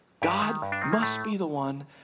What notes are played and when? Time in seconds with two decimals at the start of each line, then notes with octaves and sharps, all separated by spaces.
0.22 G2 G4
0.42 D#3
0.62 G2
0.72 D4
0.81 D#3 C4
0.92 A#3
1.02 A2 A3